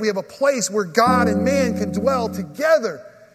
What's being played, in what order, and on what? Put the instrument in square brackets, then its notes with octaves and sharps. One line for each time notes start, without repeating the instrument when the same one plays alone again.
[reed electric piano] F2 F#3 A3 D4 C5 F#5